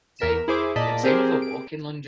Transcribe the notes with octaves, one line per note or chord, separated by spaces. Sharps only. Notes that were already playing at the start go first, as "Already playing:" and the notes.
E2 A#4 B6 E7
E4 G#4 C5 D6
A#2 D5 D#5 A5 B6
C4 G4 G#4 A#4 C5
D7